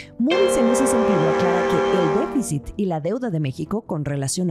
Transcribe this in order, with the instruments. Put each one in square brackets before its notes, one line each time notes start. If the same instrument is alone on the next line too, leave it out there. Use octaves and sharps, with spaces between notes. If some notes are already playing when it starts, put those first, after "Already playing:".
[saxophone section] E2 G3 [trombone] A#3 [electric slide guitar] C5